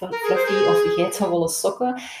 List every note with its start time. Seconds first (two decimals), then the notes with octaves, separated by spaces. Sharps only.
0.11 A#4
0.23 G#4
0.35 C5
0.46 G#4